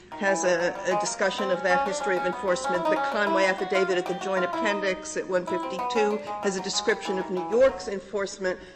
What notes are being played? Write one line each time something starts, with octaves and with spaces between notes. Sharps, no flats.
D#3
E3
F3
F#3
G3
G#3
A#3
B3
C4
C#4
C#4
D4
C#4
C#4
B3
C4
C#4
E4
D#4
C#4
D4
E4
G4
F#4
F4
F#4
G4
F#4
F4
E4
D#4
E4
C4
B3
C#4
D4
G#3
G3
F#3
G#3
G3
E3
D#3
E3
F3
F#3